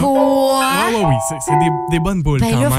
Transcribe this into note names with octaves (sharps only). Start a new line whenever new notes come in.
C5 D5 G#5 A5 B5
F6 G#6 D#7 E7
E5 G5 G#5 A#5 C#6
F4 F#4 F#5 A5 B5